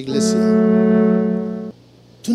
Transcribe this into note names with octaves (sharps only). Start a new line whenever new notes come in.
F#3 A3